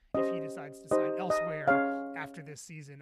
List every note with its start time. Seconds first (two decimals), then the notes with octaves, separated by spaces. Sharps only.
0.15 C#4 G4 C5 D#5
0.91 D#4 G4 C5 D#5
1.30 D#5
1.68 C#4 G#4 C#5 F5